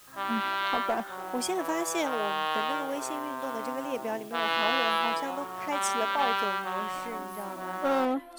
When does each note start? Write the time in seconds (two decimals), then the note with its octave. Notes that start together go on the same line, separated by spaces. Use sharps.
0.17 G3
1.10 F#3
1.56 E3
2.02 D#3
2.94 C3
4.33 E3
5.26 F#3
5.72 G3
6.18 G3
6.65 F#3
7.11 F#3
7.57 F#3